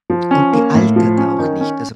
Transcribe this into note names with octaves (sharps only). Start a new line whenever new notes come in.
F3
C#4
A#3
A2
F3
C#4
D#3
C#4